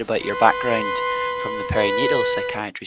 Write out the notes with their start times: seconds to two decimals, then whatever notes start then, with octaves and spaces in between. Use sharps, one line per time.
0.22 B4 C6
1.72 B4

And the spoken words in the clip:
about your background from the perinatal psychiatry